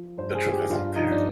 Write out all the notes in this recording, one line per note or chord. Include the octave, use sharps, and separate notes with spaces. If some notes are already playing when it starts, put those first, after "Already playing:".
Already playing: F3
G2 C5
G#4
F3
G4
G2 F4
F3 D#4
D4